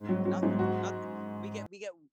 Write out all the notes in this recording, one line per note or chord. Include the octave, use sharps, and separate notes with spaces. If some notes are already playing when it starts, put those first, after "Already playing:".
Already playing: G#2
F#3
F#3
G#2
F#4